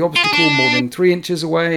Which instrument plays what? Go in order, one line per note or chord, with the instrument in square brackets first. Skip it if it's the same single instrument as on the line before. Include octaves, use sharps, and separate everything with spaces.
[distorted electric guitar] F4
G#4
D4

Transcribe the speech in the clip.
obstacle more than three inches away.